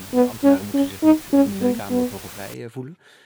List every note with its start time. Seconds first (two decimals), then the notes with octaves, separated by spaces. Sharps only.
0.14 B3
0.43 C#4
0.74 C#4
1.03 D#4
1.33 C#4
1.61 B3
1.91 B3